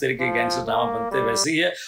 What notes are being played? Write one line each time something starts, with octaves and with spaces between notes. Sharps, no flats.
F3
A#3
G3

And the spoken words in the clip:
तरीके के गैंगस्टर ड्रामा बनते हैं, वैसे ही है।